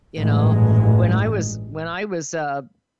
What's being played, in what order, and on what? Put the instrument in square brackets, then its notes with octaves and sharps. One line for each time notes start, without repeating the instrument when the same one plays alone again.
[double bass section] A1 G2 A#2 G#3